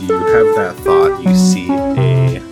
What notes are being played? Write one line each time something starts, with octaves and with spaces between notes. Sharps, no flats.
A4
G4
F#3
C#4
C3